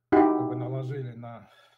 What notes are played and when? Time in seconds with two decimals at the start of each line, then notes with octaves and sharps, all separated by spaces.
0.12 D#4 E4 F#4 G4 F#5